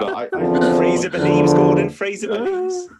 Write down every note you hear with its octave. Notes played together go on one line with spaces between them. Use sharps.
E2 D3 F3 C4
E2 D3 F3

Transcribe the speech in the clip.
But I, Fraser believes, Gordon. Fraser believes.